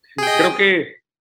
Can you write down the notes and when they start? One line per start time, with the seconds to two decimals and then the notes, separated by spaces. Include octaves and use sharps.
0.18 G#4
0.23 G5
0.27 D#5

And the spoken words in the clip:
Creo que